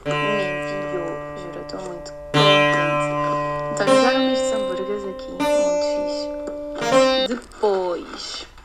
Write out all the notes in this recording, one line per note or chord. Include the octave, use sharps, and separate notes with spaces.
D3
D3
C4
D4
A#3
C4